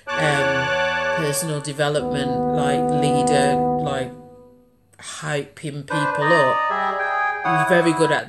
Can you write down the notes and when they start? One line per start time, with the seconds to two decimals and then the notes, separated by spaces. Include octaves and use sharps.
0.08 E2 C#5 A5 D6 F#6
1.98 A1 D#2 B3
5.90 D4 B4 C5
6.21 D5 D#5 A#5
6.70 G3 G#4 E5
6.99 G#4 G5
7.45 E4 C#5 F#5 D#6
7.66 E4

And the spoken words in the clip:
um, personal development, like leader, like hyping people up. He was very good at